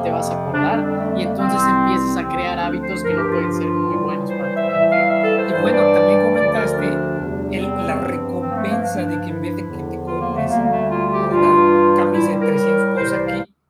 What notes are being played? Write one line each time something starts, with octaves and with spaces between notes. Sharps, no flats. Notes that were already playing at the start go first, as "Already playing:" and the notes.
Already playing: F2 C3 F3 A#3
F2 D3 G3 D4
D4
C4
A3
A3
A#3
C2 C3 E3 G3 C4
D2 D3 F3 C4
C4
D4
C5
G2 F3 A#4
G4
F4
F4
A2 E3 G3
C5
C5
E5
A2 E3 G3 E5
F5
E5
A4
C5
G2 E3 G3 C5
D5
D2 D3 F3 D5
A#4
D4
E2 C3 G3
C4
G2 F3
C4
A#3
A3
A#3
G2 F3 D4
D4
E4
E2 D3 F3
F4
A#3
A3
D2 D3 G3 A#3
A3
F4
G4
G2 E3 G3 F4
A2 G3 E4
A#4
C2 C3 E3 G3 C5
D5
F5